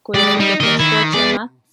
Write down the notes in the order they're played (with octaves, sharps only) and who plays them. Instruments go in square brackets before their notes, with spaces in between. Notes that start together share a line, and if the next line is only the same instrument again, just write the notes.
[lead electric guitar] G#3 G4 [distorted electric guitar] D5
[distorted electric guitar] G3 [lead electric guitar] D#4
[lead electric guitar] D#3 A#3 [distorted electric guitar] A#4 D#5
[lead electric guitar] D#3 [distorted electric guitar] E4
[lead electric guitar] B3 G#4 [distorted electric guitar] D5